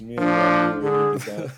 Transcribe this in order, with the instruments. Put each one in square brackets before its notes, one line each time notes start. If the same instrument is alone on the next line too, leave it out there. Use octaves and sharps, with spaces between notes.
[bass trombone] F3 [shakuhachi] D4
[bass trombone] D3 [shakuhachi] G#4